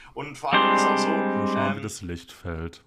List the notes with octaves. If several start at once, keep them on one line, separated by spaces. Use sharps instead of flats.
G3 G#3 C4 D4 C5